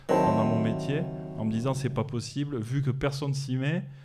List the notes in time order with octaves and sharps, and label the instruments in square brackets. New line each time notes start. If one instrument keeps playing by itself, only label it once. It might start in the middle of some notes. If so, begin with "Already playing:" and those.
[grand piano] D#2 C5 A5 [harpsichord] D#3 [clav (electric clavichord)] F#3 C4 E4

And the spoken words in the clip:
pendant mon métier, en me disant c'est pas possible, vu que personne s'y met,